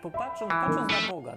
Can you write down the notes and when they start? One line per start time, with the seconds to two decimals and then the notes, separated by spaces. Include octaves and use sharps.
0.14 E5 B5
0.50 E3
0.66 D#3 A#3 C#4
0.90 A3 E5 F6